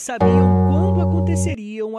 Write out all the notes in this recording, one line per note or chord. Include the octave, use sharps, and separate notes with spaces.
F#2